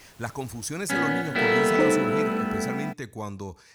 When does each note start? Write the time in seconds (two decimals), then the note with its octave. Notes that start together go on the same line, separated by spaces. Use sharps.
0.90 A#2 B3 C#4
1.35 G3 A#3 B3 E4 A4
1.79 A3 D#4 C5